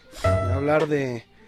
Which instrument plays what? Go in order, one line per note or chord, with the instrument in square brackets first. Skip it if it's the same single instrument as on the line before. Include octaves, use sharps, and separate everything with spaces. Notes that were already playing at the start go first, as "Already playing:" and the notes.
[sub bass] F#2 [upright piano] E5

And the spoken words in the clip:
Hablar de